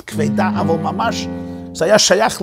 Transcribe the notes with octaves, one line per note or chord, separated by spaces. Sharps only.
G#2
G2
F2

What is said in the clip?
כבדה, אבל ממש זה היה שייך